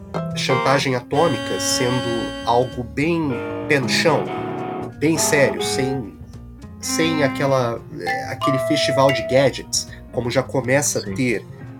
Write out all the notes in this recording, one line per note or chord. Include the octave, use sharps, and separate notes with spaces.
E3 C5 D#5 E5
A#3 G4 C5
C#4 G6
D4 A#4
D3 E3 G#3
D3 G3 C#4 F#4 A4 F#5
D3 E3 A#3 F#4 F#5
G3 A#3 C#4 G#4 E5 A5
G#4 F#5
C4
G5 A6 B6
E5 C6 D6
B6 C#7 F7